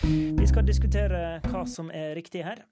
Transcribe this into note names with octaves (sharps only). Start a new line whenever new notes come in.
D#3
C2
B3